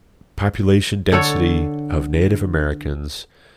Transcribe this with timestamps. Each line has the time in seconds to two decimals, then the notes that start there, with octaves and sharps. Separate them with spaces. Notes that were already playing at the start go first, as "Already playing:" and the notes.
1.12 D3 A4 C#5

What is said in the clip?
population density of Native Americans